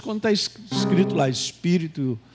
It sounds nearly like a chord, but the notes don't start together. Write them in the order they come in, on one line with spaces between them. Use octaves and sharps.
C3 G3 G#3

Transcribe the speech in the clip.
quando está escrito lá, Espírito